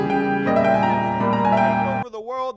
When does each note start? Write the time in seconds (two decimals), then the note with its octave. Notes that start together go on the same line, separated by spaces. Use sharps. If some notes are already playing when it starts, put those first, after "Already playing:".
Already playing: C#3 E3 G3 G4 G#4
0.10 G5
0.46 A#2 G3 D#5
0.56 E5
0.64 G5
0.74 G#5
0.83 A#5
1.20 A#2 G3 B5
1.33 A#5
1.45 G#5
1.52 E5
1.57 G5